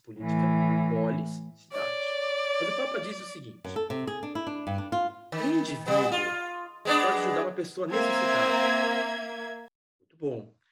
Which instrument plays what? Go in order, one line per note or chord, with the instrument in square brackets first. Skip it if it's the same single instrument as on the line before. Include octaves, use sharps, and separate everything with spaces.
[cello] A2 E3
[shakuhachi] C#5 [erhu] D5
[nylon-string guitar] F#2
A4
C3
G#4
D4
E4
D4
G2
D4
F4
[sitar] D#3
G3 B3
F4
G#3 B3 D4
[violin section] A#3 E5 G#6 [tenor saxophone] C4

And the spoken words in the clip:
política polis, cidade. Mas o Papa diz o seguinte, um indivíduo pode ajudar uma pessoa necessitada. Muito bom.